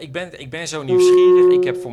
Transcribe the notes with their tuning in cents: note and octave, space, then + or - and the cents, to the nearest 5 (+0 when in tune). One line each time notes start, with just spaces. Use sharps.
F#3 -35